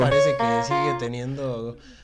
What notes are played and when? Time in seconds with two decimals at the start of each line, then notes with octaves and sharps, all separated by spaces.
0.11 C#5
0.39 A#3
0.71 F4